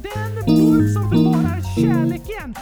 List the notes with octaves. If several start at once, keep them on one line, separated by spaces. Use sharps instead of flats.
G#2
E3 A#3 D#4
G#2
E3 A#3 D#4
F#2
C#3 E3 A#3 E4